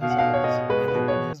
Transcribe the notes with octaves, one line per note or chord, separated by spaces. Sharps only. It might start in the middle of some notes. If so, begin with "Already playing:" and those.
Already playing: B2 F5
F#5
B2 F5
C#5
B2 D#5
G#3 B4
B4
B2
C#5